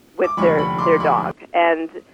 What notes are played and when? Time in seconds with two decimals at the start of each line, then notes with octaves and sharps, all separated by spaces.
0.24 D6
0.37 F1 D#2 D3 B5 C#6
0.58 B5 C#6
0.78 C6 D6
1.00 B5 C#6